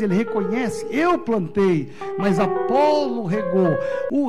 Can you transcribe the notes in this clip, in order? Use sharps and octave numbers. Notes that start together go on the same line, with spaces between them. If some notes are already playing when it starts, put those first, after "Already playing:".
Already playing: A#4
A#4
A4
G#4
G4
G4
F#4
B4
C#5
C5
C#5
B4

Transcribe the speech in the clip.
ele reconhece, eu plantei, mas Apolo regou. O